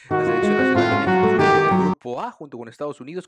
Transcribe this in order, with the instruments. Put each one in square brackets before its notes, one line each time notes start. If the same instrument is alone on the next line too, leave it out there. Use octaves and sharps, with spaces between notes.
[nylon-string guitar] D#3 [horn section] F#4
[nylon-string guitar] F4
G#3
C4
[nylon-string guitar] A2 [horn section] F4
[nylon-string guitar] C#4
[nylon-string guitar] F#3 [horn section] F#4
[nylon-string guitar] A3
[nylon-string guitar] D#3 [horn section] G4
[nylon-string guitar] D#3
F#3